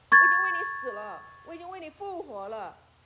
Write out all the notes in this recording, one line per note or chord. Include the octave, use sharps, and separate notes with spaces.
C#6 G#6 A6